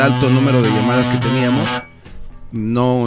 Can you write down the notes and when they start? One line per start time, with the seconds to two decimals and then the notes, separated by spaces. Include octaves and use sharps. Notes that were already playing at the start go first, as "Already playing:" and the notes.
Already playing: B2
0.64 C3
0.70 B2
1.22 C3
1.39 B2
1.56 A2
1.66 B2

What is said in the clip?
alto número de llamadas que teníamos, no